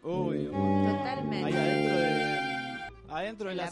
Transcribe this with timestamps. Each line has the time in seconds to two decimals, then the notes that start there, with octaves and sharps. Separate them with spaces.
0.12 D2
0.53 G2 C#4
1.15 D2
1.50 F5 G5